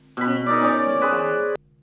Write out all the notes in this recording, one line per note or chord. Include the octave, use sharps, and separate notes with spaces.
B2 B5
D#4 A#4 D5
C#4 A#4 C#5 D5
G#4 B4 C5